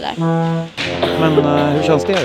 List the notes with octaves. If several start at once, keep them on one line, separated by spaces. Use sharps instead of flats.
E3
F2